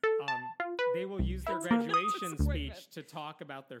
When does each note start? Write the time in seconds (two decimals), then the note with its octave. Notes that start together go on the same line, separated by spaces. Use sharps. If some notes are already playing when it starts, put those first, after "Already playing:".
0.04 A4
0.28 A5
0.60 F4
0.79 B4
1.19 C2
1.47 E4
1.71 A#3
1.94 D#6
2.39 D2